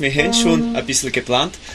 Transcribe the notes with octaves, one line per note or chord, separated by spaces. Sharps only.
A#3